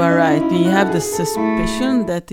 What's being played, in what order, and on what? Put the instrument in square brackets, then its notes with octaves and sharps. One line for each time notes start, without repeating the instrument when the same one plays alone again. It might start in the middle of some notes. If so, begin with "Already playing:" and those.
Already playing: [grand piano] C#4
D#4
E4
E4
E4
F#4
A4
G#4
G#4
A4
[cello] A3 [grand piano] E4